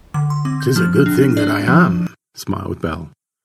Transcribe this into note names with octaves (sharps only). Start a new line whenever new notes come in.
D3 D6
C6
C4 D6
G6
F3 F6
D4
D4 D5
F3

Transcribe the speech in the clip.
"'Tis a good thing that I am," smiled Bell.